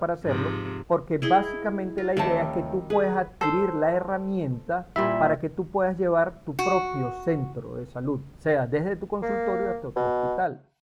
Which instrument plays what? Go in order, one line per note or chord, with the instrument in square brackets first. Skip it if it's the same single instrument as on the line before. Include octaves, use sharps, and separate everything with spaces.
[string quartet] G#2 C3 F3
[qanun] E4 G#4 D#5
F4
[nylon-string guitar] D#2 A3 A5 [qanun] D#3 G3 C4
[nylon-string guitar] G#4 [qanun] B4
[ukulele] A4 C5
[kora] A#2 G3 E4 [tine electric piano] E5
[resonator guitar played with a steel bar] F#4
[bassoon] A#3
B2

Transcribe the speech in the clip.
para hacerlo, porque básicamente la idea es que tú puedes adquirir la herramienta para que tú puedas llevar tu propio centro de salud, sea desde tu consultorio hasta tu hospital.